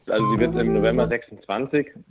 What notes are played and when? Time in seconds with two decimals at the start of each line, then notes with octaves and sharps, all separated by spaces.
0.19 C3 C6
0.37 A1 E4
0.53 F#4
0.65 G4
0.95 A3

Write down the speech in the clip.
Also sie wird im November 26.